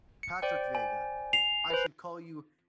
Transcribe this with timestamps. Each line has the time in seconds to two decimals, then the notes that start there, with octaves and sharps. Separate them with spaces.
0.23 C#7
0.42 C5 D5 G5
0.75 G#5
1.33 C7 F7
1.70 B4 C5